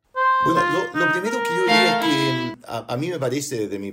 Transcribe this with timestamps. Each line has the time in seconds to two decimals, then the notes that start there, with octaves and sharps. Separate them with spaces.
0.16 C5
0.57 F4
0.95 D#4
1.26 A#4
1.68 A3 F5
2.00 E4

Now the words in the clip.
Bueno, lo, primero que yo diría es que mm, a, mí me parece, desde mi